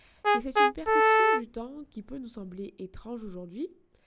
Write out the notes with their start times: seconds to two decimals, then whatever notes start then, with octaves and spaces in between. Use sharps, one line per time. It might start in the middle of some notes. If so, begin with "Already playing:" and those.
0.26 G#4
0.57 G#4
0.88 A4